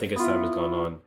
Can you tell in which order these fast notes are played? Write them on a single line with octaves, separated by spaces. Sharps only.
B3 F4 E4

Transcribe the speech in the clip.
think as time has gone on,